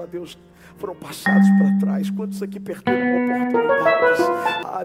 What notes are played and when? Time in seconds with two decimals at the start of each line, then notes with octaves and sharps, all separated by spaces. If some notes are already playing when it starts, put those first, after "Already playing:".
1.26 G3
2.87 B3
3.54 A#4
3.69 C#5
3.86 E5
4.02 B4
4.19 F4
4.46 A5